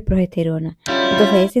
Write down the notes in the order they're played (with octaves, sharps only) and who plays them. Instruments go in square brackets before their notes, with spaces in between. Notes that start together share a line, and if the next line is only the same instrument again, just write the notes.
[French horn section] D3 F#3 C#4 [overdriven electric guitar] G3 [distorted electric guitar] E4 [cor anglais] F4